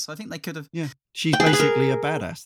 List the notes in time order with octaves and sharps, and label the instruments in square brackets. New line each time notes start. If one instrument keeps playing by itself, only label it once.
[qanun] G5
G#4
B4
G#4
A#4